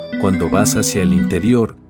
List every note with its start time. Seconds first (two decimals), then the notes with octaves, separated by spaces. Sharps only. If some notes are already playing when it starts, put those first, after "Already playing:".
Already playing: D5
0.13 B3
0.33 C4
0.55 D3
0.76 B4
0.97 F#3
1.18 B3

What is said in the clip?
cuando vas hacia el interior,